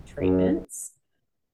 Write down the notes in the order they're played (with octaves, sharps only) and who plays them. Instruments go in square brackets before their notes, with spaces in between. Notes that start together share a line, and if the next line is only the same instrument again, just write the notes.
[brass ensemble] F#2